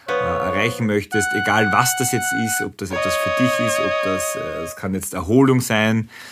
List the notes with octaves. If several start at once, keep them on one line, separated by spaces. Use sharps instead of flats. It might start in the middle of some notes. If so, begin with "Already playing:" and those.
F3 B3 C#5
F#5 F#6
C#5 D#5